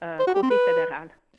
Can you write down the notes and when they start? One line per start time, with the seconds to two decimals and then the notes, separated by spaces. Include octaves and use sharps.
0.19 C5
0.27 F#4
0.35 G4
0.43 C4
0.50 B4